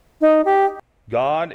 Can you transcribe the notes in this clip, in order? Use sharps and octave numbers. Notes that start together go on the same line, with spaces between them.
D#4
G4